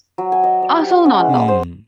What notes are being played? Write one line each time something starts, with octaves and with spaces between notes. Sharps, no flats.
F#3
G#5
D#5
D5
G4
F#5
C#4
G#3
D#6
C5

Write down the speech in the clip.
あ、そうなんだ。うん。